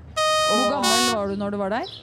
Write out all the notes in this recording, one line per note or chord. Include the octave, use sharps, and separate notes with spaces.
D#5
F#4